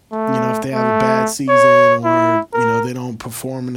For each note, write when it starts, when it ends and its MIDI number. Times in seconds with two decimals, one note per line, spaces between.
0.12 0.61 57
0.73 1.28 57
1.49 1.94 73
2.04 2.40 64
2.53 2.83 70